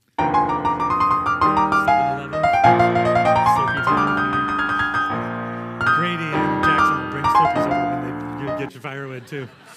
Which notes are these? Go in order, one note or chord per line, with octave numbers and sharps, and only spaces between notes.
F1 D#2 D3 F3 G5 A#5
G#5 C6
A#5 D6
A#5 D6
A#5 D6
C6 D#6
C6 D#6
C6 D#6
D6 F6
D#2 D#3 G3 C6 D#6
A#5 D6
D6 F6
F5 G#5
D#5
F5
G5
A#1 A#2 F3 F5 G#5
F5
F5
D#5
F5
D#5 G5
G5 A#5
G#5 C6
A#5 D6
G6
F6
D2 D3 G3 C6 D#6
D6 F6
D6 F6
D#6 G6
D#6 G6
D#6 G6
F6 G#6
D#6 G6
F6 G#6
D#6 G6
A#1 A#2 F3
F6
D#6 G6
F2 D#3 G3
D#6 G6
D6 F6
A#5 D6
G#5 C6
F5
D2 D3 F3 D#5
F5
D#5